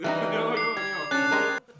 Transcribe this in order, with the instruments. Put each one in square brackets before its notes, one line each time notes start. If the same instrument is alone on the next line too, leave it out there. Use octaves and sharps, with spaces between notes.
[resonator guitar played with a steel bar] E3 G3 D#4
[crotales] D6 C7
[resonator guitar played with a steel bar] G3 [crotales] G#6
[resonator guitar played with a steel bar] C#4 D4 [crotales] F#6 A6
[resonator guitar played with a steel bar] G3 G#3 A#4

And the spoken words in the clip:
ja, ja, ja, det är 1888.